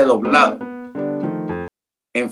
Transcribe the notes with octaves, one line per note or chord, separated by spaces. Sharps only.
A3 B3 C4 D#4
B3
D3 G3 B3 D4
D#3 F3 A3
F2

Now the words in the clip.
doblado. En